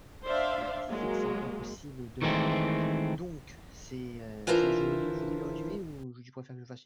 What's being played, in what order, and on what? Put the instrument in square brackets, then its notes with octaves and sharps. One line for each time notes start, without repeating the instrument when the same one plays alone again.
[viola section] D4 C5 D5 E5 F5
F#3 G#3 A#3
[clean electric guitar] D#3 E3 G#3 A3 C4
[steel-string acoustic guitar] E3 D4 E4 F4 A#4 C5